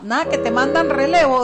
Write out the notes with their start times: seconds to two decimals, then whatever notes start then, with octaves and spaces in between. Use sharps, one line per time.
0.25 E2 G3 G4 C#5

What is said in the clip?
Nada, que te mandan relevo